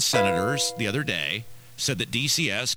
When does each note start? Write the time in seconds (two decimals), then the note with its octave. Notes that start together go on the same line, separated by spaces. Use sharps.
0.13 E4 B4 F5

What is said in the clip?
senators the other day said that DCS